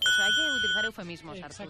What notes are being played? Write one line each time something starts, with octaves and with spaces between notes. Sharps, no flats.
F#6 G7